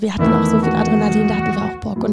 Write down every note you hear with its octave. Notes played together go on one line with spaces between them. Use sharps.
E2 D#3 A3 E4
F#4
A2 F#3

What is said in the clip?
wir hatten auch so viel Adrenalin, da hatten wir auch Bock und